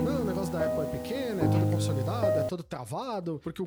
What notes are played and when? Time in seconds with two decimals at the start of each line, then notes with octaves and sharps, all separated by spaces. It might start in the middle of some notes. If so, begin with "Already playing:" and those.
Already playing: E2 D#3 B4
0.60 D#5
1.41 G#2 D#3
2.23 D#5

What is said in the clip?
Não, o negócio da Apple é pequeno, é todo consolidado, é todo travado, porque o